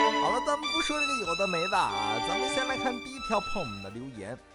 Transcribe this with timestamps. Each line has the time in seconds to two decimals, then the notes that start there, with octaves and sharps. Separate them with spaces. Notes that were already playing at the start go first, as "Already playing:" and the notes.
Already playing: A3 D4 A4 B5
0.64 D6
0.95 E6
1.27 E6
1.91 D4 G4 D6
3.18 E6